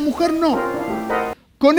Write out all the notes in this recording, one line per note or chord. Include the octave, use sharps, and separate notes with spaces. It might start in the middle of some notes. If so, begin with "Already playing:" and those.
D#5
C4 C#4 F4 G4 A#4 C5
D4 E4 F5
A3 G4
A4 A#4 C5 D#5 F#5 B5